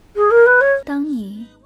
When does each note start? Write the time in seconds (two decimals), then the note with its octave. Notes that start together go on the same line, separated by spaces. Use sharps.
0.16 G#4
0.30 A#4
0.46 B4
0.61 C#5